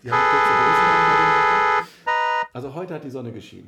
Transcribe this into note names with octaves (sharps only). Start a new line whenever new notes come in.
G#4 A4 B4
B4 D#5 A#5